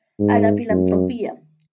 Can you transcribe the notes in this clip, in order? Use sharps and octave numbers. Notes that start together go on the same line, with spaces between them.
G#2
F#2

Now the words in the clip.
a la filantropía,